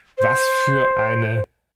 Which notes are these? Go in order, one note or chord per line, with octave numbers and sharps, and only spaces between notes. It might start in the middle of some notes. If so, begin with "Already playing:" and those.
C5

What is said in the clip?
was für eine